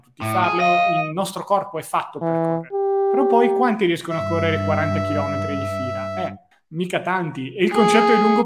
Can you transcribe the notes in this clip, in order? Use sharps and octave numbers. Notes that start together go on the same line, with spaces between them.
A2
G#4
D#5 F5
E3
G4
G2 E5
G#4